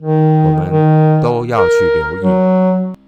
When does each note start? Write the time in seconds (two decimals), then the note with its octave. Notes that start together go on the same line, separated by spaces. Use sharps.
0.01 D#3
0.71 D#3
1.56 A#4
2.22 F#3